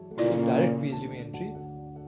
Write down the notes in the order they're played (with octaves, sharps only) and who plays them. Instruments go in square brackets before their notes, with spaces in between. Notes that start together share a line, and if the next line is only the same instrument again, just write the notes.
[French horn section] A#2 [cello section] C#3 A#3 [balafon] E4 F4 D5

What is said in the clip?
तो डायरेक्ट पीएचडी में entry